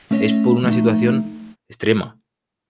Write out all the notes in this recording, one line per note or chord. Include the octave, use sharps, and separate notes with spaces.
A3 C#4 A#4 C#5 D#5 E5
F3 A3 D#4